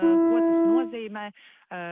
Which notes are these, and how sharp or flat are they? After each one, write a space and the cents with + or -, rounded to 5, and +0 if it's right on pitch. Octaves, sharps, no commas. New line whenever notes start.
E4 +15